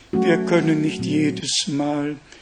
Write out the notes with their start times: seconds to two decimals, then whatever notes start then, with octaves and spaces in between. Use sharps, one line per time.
0.13 F#3 A3 C#4 F#4
0.99 A#2 F#3 C4 F#4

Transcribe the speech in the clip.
wir können nicht jedes Mal